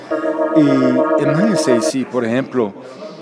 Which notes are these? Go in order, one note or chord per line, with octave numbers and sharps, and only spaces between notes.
D#4 E4 A#4 C#5 D#5